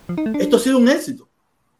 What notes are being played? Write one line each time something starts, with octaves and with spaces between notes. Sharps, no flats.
F3
D#4
A3
D4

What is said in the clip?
esto ha sido un éxito.